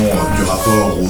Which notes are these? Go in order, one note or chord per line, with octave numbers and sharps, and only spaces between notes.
D#4
C#5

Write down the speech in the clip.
euh, du rapport aux